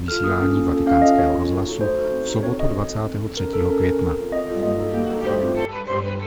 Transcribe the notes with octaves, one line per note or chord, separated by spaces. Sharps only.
F4 A4 F6
A#3 D#6
C#4 F4 A4
A#3
C#4 F4 A4
C#4 F5
F4 A4 D#5
C#4 C#5
F4 A4
A3
D#4 F#4 A4
A3 C5
D#4 F#4 A4
C4
D#4 F#4 A4
C4 C#5
D#4 F#4 A4 D#5
C4
D#4 A4
C4
D#4 A4
C#4 A#4
A4
C#4 A#4
A4
C4
F4 A4
C4 D#5
F4 A4
A#3 D#5
D#4 F#4 A4
A#3
D#4 F#4 A4
A3 C5
C4 F4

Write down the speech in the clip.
vysílání Vatikánského rozhlasu v sobotu 23. května.